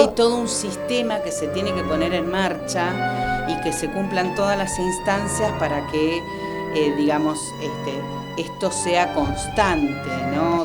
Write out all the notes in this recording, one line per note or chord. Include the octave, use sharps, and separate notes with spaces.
G2 D3 F#3 C5
D5
F#2 C#3 F3
C#5
D5
B2 G#3 C4
F#5
F#5
G#5
D3 G3 A#3 C#4
A5
A#5
E2 C#3 F3 G#3
A#5
B5
G#2 E3 G3
A#5
B5
C#3 F#3 A#3 C#4
B5
G2 D3 G3 A5
G5
G#5
F#2 C#3 F3 G#3 C#4 F5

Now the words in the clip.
hay todo un sistema que se tiene que poner en marcha y que se cumplan todas las instancias para que, eh, digamos, este, esto sea constante, ¿no?